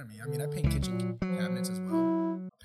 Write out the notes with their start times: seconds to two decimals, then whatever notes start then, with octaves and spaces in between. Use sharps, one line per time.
0.20 D3
0.64 C#2 E3
0.82 A#2 F#3
1.22 F3 F#3
1.92 E4